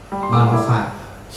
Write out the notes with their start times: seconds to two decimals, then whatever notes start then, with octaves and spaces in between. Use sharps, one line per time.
0.12 G3
0.23 C6
0.33 A2 D6
0.53 E4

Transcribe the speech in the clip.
mà nó phải